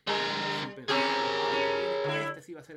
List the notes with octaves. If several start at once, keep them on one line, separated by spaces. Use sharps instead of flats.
D3 G3 A#4
C4 C#4 G4 G#4 A#4
C#4
D3 E4